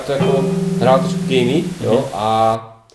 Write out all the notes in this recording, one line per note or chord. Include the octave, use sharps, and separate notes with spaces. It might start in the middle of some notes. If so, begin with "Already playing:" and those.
E3 F#3 G4 D#5